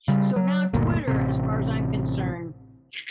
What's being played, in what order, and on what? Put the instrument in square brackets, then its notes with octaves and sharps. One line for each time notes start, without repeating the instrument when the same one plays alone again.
[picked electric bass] C#3 G3
F#3
G1 D2 A#2
A1 C3